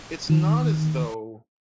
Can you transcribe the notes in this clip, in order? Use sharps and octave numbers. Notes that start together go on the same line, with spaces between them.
D#3